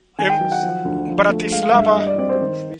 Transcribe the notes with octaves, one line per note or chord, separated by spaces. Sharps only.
D#3 G#5
G5
F#3
F#5
F3
D2
F3
A3
G#3 F5
F5
G2 E5
E5
G3 D#5
D5
C4 D5
C5
D#3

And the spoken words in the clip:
en Bratislava